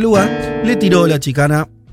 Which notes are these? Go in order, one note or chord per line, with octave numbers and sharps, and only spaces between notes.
E2 D3 A#3